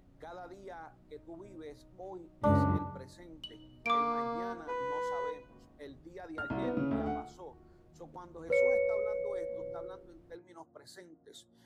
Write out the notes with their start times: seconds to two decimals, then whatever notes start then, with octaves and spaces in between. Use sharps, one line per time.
2.44 C#2 F#2 D4
3.44 F#7
3.86 A#3 D6 D7
4.68 B4
6.38 F6
6.50 C2
6.62 B3
6.77 C#3
6.91 D2
7.06 F#5
8.50 B4 C#5 C#7